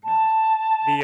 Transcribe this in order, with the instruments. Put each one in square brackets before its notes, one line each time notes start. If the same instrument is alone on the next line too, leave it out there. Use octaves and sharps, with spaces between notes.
[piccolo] A5